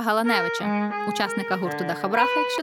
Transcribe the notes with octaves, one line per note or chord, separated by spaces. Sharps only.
A#4
G#3
G#4
A#4
D3
B4